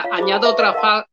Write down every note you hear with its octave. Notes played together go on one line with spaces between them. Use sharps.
F4 C#5 F5
E4 G#4 C5 B5 D6
A5
B4 E5 C#6 D6
D#5 F5
A#4 F5 F#5 A5 C6